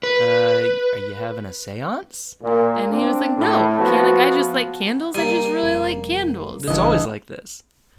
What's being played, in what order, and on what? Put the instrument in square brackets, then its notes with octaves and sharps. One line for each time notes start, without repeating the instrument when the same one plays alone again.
[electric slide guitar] B4
[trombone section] A#2
C4 D4
A2
F3 B3 F#4
[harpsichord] G3 A#3 [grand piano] D#7
[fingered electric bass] F1
[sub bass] A1 [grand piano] G2 E3 [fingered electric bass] C#3 [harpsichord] D#5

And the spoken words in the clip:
"Uh, are you having a séance?" And he was like, No, can't a guy just like candles? I just really like candles. It's always like this.